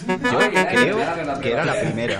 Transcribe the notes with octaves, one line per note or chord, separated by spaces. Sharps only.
F#3
B3
B3
F#3
B3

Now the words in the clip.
yo Ay, era- creo era que era la primera.